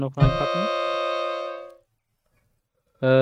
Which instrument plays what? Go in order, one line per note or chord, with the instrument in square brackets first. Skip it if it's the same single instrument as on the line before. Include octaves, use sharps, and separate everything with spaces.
[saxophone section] F4 C5 C#5 D#5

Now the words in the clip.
noch reinpacken. Äh,